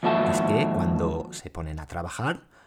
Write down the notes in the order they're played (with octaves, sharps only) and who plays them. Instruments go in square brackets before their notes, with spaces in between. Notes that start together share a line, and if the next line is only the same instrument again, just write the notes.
[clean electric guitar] D#2 G#2 F3 E4 F#4 A4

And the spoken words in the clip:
es que cuando se ponen a trabajar